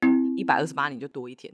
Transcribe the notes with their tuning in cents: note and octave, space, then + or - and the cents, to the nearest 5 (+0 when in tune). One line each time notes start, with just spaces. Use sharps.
C4 +0 E4 +0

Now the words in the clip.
一百二十八年就多一天。